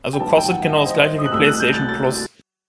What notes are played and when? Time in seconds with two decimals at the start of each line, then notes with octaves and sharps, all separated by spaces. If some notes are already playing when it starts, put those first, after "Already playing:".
0.13 G5
0.19 A1 G2 D#3 F#3 B3 A5
0.38 G5
0.48 F#5
0.62 E5
0.75 D#5
0.86 C5
0.89 D#5
1.19 D#6
1.25 F#6
1.32 C2 B2 A3 E6
1.46 F#6
1.60 G6
1.74 A6
1.89 A6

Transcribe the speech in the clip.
Also kostet genau das gleiche wie PlayStation Plus.